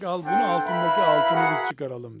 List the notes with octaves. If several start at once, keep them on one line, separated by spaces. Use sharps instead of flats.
C4 D4 A4 F#5 G5
E4 A#4 B4 E5 F5 B5
F#4 G#4 A#4 F#5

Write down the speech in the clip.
ki al bunu, altındaki altını biz çıkaralım